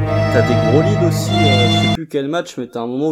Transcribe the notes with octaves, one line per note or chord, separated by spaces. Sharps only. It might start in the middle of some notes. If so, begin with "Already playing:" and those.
Already playing: A1 G#2 D#3
E5
G#1 G#2 E3 F5